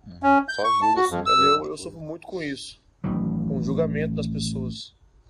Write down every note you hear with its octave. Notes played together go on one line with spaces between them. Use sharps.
C#4
G6
C#6
A5
F#4
F2
E6
A1 D#3 E3 F#3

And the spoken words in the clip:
Uhum. Só julga assim. Entendeu? Eu sofro muito com isso. Com o julgamento das pessoas.